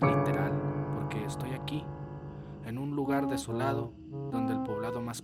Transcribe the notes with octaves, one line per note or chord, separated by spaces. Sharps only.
G1 C#3 C#5 D6 C#7
C#4
A#2
C#3
C4
B4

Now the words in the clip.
literal, porque estoy aquí, en un lugar desolado donde el poblado más